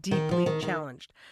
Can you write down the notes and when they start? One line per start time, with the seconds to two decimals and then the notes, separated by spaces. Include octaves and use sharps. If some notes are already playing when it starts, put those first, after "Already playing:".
0.11 D#3
0.31 F3
0.46 D#3
0.62 D#3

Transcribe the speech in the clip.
deeply challenged.